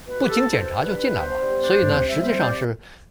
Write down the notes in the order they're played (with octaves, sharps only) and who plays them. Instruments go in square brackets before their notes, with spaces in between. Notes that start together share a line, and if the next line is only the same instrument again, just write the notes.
[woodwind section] B2 B4
G4
B2 A4
D4 C5
G3 B4
D4 B4
B3 C5
G3
D4
C3
G3 E5
C5
C3
D5